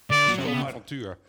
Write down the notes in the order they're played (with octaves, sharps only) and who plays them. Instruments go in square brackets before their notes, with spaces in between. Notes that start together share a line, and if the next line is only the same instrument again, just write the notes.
[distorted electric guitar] D3 [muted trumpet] D5
[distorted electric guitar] F#3
C#4
B3